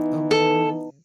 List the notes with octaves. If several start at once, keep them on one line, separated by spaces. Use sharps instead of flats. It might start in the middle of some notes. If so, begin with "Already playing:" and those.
Already playing: E3 B3 D#4
A4